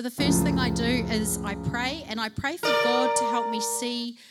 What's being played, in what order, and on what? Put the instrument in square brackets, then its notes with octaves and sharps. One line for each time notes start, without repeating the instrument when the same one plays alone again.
[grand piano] C#2 F#2 A2 C#3 F3
[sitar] A#4 D5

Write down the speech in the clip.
the first thing I do is I pray, and I pray for God to help me see